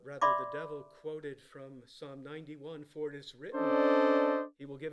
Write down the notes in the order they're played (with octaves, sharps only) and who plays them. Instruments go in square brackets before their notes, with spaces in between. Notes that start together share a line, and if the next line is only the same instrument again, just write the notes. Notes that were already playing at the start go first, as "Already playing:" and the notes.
[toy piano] D5 E5 B5 C6 D6
[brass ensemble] C#4 D4 A4 C5 D5 D#5